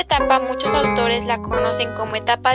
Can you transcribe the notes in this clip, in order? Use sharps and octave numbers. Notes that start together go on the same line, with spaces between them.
C4 C#5 C#6
G#3 G#4 A4
G#3
B4 D#5